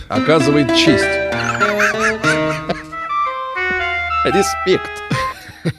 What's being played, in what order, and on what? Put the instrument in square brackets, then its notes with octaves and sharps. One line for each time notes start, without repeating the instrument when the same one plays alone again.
[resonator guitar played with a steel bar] C4
E4
E4
G3
G5
A#2
G#3
A3
D#3
[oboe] E5
D6
C5
F#4
F5
E6
G5
E5
G#4
C5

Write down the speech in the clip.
оказывает честь. Респект.